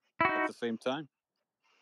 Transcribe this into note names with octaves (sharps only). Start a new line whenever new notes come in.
D#4 E4 F#4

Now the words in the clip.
at the same time.